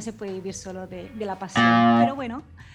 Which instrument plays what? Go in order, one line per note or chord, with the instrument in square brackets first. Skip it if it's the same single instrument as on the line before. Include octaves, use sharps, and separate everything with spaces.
[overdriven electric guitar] A#2